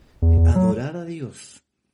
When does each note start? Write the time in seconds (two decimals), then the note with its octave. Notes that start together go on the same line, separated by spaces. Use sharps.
0.22 E2
0.37 E2
0.56 F#3